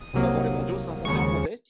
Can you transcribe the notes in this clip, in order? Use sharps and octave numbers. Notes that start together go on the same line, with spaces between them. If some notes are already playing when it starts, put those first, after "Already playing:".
Already playing: D#6
C2 C3 F#3 A#3
D#2 C#3 F3 G#3 C#6